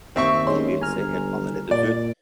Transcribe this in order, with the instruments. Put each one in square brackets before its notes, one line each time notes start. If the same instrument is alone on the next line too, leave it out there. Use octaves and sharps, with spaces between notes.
[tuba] D#2 [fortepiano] C4 E5 C#6
[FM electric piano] D#3 G#3 C#4 [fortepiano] C6
[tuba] G1 [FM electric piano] G#5 A#5 F6
[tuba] A#2 [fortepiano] D5